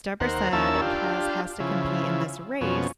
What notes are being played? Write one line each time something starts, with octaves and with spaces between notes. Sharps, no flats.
D#2 A#4 C5 F#5
D#2 A#3 C#4 E4 A5 E6
D4 F4 G4
C#3 F3 E4
F2 B2 C#4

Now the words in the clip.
Deborah said, Kaz has to compete in this race